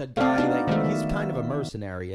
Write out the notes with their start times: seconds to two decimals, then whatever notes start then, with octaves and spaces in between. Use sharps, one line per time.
0.17 A3 C4 D5 F5
0.38 B3 D4 D#4 F#4
0.67 D#3 F3 G#3 A3 E5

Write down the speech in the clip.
a guy that he's kind of a mercenary